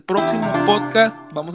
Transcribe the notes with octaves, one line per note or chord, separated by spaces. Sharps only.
E2 E4 G4
C3
D4 F4